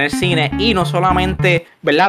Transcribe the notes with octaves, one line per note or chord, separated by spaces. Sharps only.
C4
C#3
C4
D2 C#4
D3
D2 D4
D3